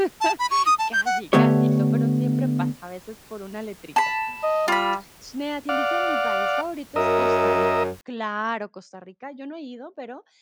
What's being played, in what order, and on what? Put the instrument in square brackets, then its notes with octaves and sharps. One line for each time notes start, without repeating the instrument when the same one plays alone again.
[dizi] A5
B5
C#6
D#6
A5
G6
F#5
[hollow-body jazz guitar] D3 A3 B3 G4 C#5
[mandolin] A5 B5
[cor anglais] D#5
[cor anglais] G3 [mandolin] F4 B5
[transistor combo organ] D5 F5 F#5
[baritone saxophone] F#2 [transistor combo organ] A#4 D#5 E5